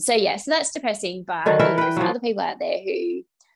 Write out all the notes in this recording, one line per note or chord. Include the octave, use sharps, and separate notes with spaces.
D3 D#3 F#3
E3 A#4 E5
B4 G5
F3 F#3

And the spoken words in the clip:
So yeah, so that's depressing. But you know, for other people out there who